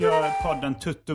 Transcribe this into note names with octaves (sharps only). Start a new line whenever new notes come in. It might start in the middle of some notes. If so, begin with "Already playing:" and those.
A4
A#5
G5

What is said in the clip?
podden Tuttu